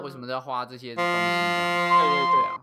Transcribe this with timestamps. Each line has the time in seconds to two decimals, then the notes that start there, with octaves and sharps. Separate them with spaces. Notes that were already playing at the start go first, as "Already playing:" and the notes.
0.98 F3
1.91 C6